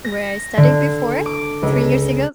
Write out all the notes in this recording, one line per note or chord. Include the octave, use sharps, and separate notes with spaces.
A#6
D3
D6
C#2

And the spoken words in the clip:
where I studied before three years ago.